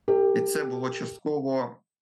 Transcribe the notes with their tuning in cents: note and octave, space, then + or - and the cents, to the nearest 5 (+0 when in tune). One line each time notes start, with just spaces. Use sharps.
G4 +10 A#4 -45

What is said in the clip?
і це було частково